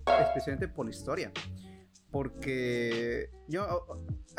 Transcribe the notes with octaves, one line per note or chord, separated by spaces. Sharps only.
C#5 E5 F5